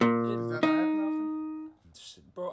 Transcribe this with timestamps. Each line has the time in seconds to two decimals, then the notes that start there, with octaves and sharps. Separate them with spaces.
0.01 A#2
0.63 D#4